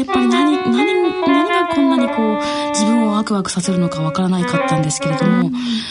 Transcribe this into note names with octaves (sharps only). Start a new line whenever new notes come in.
G4
F#4
F4
F#4
G#4
F#4
E4
F4
F4
E4
E4
C#4
D4
C#4
B3
C#4
C4
C#4
C4
B3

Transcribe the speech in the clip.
やっぱり何、何、何がこんなにこう、自分をワクワクさせるのかわからないかったんですけれども、